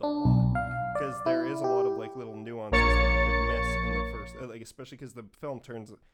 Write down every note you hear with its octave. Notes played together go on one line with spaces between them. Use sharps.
D4
B1
F5
D5
E4
G4
A#1 A#3 C#5 A6 C#7